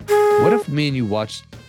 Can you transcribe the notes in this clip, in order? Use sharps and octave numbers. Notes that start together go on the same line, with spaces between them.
G#4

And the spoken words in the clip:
what if me and you watched